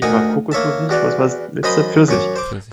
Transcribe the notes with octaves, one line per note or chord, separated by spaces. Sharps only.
D2 D#4 A#4 F#5 G#5
A#3 C#5 E5 A5
E2 F#4 D5
F#2 C5 D#5 B5 D#6
F#2 C#5 D6
C5 D6